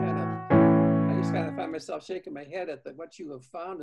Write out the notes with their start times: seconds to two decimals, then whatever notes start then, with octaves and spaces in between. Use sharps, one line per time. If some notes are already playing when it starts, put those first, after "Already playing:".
Already playing: A2 E3 F#4
0.50 A2 E3 C#4